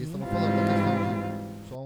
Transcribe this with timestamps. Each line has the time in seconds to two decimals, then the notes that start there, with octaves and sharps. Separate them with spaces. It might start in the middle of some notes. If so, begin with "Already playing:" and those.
0.23 G#2 E3 G3 C4 F4